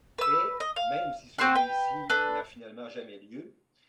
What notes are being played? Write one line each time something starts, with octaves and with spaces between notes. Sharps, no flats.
B4 E6
D#5
F5
C4 F#4 C6 F#6
B4 G5
D4 A4 B4